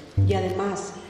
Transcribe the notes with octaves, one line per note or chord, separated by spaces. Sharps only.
G2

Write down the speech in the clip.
y además